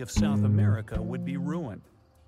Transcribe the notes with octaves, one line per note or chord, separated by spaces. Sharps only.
G#2
F3